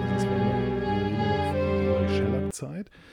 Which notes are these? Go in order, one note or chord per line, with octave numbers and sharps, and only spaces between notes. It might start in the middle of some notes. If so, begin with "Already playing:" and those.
Already playing: B1 B2 G3 G#4
G#4
F2 D3 G3 G#4
C5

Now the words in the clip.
Also es war noch, wir reden ja noch über die Shellac-Zeit,